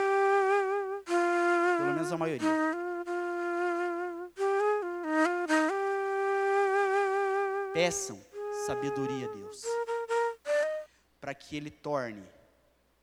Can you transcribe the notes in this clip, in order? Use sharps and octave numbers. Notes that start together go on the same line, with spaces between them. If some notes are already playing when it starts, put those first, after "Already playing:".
Already playing: G4
F4
D#4
F4
F4
G4
G#4
F4
D#4
F4
D#4
G4
G#4
A#4
A#4
A#4
D5
D#5